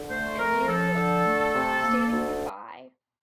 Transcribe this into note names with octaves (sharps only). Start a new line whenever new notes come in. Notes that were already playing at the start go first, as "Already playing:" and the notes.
Already playing: D3
A3 C5
F2 A#4
F3 A4
D3
A3
C3
A#3
D2